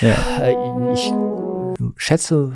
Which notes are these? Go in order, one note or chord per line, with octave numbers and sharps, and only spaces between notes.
B3
B3
G#3
F#3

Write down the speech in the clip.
Ja. Äh, Ich schätze